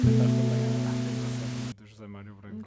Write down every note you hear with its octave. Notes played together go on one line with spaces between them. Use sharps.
B2 A3